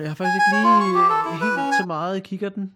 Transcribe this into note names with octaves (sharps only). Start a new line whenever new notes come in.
G#5
G#5
C#5
F4
C#6
G4
A4
E4
B4
C#4
G#5